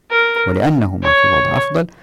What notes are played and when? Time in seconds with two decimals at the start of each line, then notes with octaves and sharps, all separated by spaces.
0.10 A#4
1.03 C#5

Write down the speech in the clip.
ولأنهما في وضع أفضل